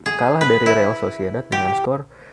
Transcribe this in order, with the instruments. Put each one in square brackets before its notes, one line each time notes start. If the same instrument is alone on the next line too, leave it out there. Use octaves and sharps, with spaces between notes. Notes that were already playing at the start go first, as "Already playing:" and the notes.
[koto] G#4
B4
E4
G4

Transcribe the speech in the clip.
kalah dari Real Sociedad dengan skor